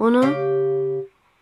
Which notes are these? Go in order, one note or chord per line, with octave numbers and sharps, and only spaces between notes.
C#3 G4 F5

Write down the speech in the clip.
oder?